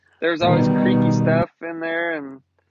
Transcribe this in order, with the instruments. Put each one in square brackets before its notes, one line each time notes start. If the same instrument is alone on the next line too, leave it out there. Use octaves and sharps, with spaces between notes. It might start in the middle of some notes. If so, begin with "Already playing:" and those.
[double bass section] B2 D#3 G3